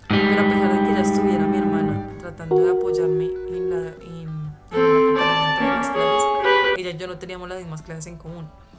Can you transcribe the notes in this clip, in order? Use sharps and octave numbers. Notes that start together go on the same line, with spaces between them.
G#2 G3
F#4 A#4
C4 A4
D5 A5
A#3 C#4
G#4 C#5
G4 B4